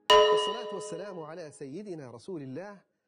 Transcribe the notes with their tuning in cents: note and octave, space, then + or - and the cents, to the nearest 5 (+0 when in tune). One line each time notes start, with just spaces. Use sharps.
G#4 +40 D#5 -30 B5 +25